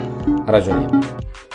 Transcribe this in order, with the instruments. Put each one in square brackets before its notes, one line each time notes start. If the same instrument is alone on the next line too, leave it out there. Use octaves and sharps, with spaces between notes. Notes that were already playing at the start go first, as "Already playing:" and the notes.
Already playing: [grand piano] C#2 B2 G#3 D4 F#4
[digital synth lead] D4
[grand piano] C#2 B2 G#3 D4 F#4 [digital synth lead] C#4
[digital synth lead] C#4